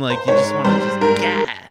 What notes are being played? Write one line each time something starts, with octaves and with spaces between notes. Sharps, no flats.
C5
G#2 C#5
G3 C5
G#2 A#4